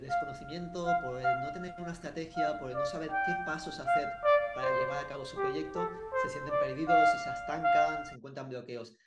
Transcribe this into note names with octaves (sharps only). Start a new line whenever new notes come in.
F5
F5
F5
F5
D5
G5
F5
D5
C5
G4
A4
C5
D5
F5
F5